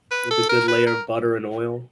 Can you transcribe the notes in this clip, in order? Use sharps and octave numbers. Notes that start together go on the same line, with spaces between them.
B4
A4
A#4
B4
A#4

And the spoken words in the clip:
with a good layer of butter and oil?